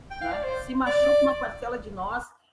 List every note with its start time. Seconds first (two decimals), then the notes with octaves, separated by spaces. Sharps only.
0.10 G5
0.21 F5
0.32 D5
0.43 C5
0.87 D5